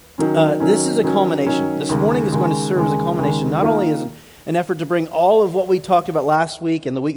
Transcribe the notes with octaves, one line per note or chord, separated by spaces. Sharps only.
D#3 F#3 C#4
D#3 F#3 C#4
D#3 F#3 C#4
D#3 F#3 C#4
D#2 C#3 G#3
D#2 C#3 G#3
D#2 C#3 G#3
D#2 C#3 G#3
D#3 A#3 F4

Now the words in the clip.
uh, this is a culmination. This morning is going to serve as a culmination, not only as an, an effort to bring all of what we talked about last week and the week